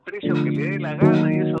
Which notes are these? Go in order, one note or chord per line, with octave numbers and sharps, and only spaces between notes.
D3 F3 A3 D4
D#3 F#3 A#3 D#4